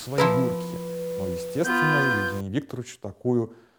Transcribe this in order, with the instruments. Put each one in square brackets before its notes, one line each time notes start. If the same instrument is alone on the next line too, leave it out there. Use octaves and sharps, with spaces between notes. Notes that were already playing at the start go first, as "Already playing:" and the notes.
[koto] F3 E4 A#4 [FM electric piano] B4
[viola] B3 F4 [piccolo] G6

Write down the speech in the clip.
свои гурки. Но, естественно, Евгению Викторовичу такую